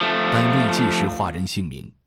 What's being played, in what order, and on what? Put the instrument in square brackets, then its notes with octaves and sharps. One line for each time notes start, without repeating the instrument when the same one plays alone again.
[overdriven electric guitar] F3 A3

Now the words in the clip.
但未记识画人姓名。